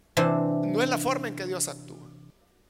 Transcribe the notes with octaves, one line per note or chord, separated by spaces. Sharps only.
C3 E3 D4 C5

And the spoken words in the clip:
no es la forma en que Dios actúa.